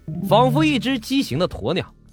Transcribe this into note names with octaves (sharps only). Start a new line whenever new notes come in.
D#3
F3
G3
D3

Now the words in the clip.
仿佛一只畸形的鸵鸟，